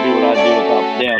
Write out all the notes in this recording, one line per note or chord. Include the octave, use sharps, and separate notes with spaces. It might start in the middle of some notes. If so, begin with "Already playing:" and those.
Already playing: C4 E4 A4
A3 C#4 F#4 A4 D5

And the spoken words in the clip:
do what I do without them.